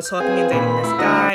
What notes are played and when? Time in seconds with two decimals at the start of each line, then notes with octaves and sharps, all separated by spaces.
0.05 G6
0.20 C4 F4 G#4 B4 F5
0.52 A#2 B5
0.83 A3 E4 E6
0.99 D3 F#4 C5 D#5 A#5 F6 F#6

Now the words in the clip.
talking and dating this guy,